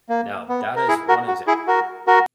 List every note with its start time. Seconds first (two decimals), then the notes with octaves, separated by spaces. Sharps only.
0.09 A#3
0.49 B3
0.76 A#4
0.88 E4 G#4
1.08 F#4 A#4
1.28 F#4
1.47 E4 G#4
1.67 F#4 A#4
2.07 F#4 A#4